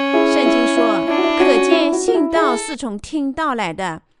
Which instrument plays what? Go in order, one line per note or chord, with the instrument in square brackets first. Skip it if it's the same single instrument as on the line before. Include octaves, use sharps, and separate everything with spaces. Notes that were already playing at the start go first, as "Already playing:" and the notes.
Already playing: [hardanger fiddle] C#4
[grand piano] E4 G#4
E4
E4
[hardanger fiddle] D4 [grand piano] E4
[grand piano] F#4
E4
[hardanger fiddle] C#4 [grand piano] F#4
[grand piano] F#4
E4
F#4
F#4
E4
[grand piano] E4 G#4 [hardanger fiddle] A4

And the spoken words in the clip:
圣经说：“可见信道是从听道来的，